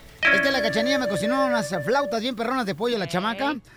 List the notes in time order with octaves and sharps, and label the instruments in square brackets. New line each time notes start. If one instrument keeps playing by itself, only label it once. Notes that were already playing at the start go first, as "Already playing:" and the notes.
[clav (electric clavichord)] C#4 E4 D#5 [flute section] D5